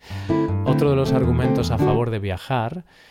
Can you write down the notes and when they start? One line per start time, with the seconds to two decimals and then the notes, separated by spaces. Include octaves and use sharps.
0.10 G2
0.29 D3 A3 C4 E4
0.48 G2
0.67 D3 A3 C4 E4
0.86 E2
1.04 D3 A3 C4
1.23 E2
1.42 D3 A3 C4
1.61 E2
1.79 D3 A3 D4 F#4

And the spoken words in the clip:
Otro de los argumentos a favor de viajar